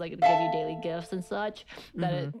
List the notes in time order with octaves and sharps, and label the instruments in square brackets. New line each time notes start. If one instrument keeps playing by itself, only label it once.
[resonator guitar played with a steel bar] A4 E5 A5 [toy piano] F5